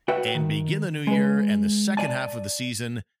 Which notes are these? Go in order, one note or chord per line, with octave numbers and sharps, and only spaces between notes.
F#4 B4 E5 G5
D#3
G#3 B4
D5 G#5 A5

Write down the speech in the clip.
and begin the new year and the second half of the season